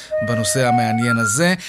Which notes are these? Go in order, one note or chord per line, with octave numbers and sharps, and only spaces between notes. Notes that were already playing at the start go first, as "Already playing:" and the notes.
D#5
F#5
F6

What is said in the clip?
בנושא המעניין הזה.